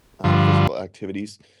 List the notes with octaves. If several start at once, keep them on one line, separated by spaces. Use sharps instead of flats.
G2 D3 F3